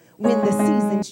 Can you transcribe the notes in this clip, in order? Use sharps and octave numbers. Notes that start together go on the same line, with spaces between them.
G#3 C#5
G#3
G#3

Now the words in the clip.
when the seasons